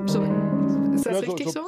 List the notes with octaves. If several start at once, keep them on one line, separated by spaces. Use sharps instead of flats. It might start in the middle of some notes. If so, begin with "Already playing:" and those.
Already playing: G3
D#3
G#3
C#4
C#4